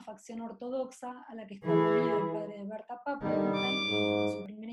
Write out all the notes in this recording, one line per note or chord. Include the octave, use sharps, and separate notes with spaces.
E3 G#4
D3 D#3 G3
F#2 D6
G#2